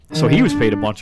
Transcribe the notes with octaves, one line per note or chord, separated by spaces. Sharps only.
D#3
D4